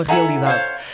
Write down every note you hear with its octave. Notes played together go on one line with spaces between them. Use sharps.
E4 A4 E5 F#5 G#5 A#5
C5 C#5 F5